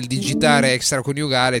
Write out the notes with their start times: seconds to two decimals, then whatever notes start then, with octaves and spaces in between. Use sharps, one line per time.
0.16 G3
0.24 D4
0.32 A3
0.41 A#3